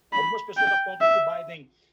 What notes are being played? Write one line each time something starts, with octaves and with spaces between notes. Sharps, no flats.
B5
G5
E5